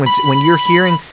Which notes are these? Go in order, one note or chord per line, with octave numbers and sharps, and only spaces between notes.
B5